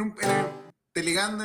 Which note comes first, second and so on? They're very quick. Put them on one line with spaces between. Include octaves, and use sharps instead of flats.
G3 D3 E2